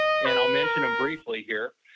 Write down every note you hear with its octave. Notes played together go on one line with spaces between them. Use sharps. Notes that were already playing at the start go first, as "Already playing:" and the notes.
Already playing: D#5
B4
A#4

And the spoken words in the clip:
and I'll mention them briefly here.